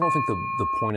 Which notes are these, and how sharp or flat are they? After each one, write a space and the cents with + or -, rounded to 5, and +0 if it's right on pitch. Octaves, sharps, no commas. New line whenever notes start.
C#6 -45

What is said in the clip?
don't think the, the point